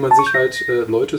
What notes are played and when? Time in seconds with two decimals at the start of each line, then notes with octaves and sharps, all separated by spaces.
0.11 A5
0.19 C#6
0.27 G6
0.34 A#6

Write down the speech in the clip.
man sich halt äh, Leute